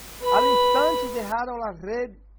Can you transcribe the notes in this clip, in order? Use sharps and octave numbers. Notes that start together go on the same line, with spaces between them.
B4 B5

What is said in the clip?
Al instante deixaram a rede